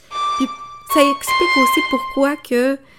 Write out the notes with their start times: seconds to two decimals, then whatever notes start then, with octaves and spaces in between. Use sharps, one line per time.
0.13 D6
0.90 C#6
1.28 C6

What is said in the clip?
Puis ça explique aussi pourquoi que